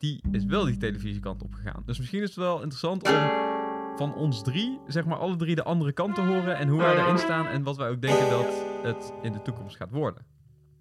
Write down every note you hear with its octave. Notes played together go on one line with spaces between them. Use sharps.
G#1 G3
G3 A3 C#4 G#4
F4
F3
E4
G#3 B3 D4 G4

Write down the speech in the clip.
Die is wel die televisiekant op gegaan. Dus misschien is het wel interessant om van ons drie, zeg maar alle drie de andere kant te horen. En hoe wij daarin staan. En wat wij ook denken dat het in de toekomst gaat worden.